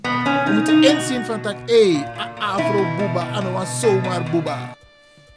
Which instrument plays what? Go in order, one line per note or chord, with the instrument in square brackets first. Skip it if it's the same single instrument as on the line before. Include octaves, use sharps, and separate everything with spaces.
[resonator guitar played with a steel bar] B2 B3
B2 C#4
B2 D#4
B2 D#4
B2 F#4
B2
B2
B2
A#2
A#2
A#2
A#2
B2 E4
B2
B2
B2
B2
B2
B2
B2
B2
B2